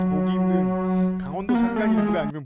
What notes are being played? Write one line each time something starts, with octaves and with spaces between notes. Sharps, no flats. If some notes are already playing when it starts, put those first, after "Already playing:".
Already playing: F#3
B3
A#3
A3
G#3